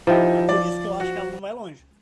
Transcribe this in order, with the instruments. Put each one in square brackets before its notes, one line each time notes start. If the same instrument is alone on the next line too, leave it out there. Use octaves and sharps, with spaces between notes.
[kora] F3 [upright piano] D#4 E4 G4
[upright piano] D5
F#4